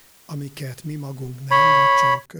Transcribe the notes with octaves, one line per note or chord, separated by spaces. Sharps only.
C#5 B5